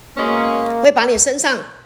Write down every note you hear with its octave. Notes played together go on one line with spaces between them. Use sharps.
B2 G#3 A#3 C#4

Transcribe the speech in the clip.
会把你身上